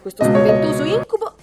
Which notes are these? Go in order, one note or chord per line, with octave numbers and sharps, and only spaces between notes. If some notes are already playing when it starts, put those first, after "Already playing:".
C#2 B2 D#5
C#5
D#5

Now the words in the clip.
questo spaventoso incubo,